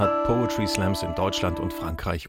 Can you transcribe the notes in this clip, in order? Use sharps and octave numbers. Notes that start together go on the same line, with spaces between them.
D4 E4 D5 E6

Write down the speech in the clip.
hat Poetry Slams in Deutschland und Frankreich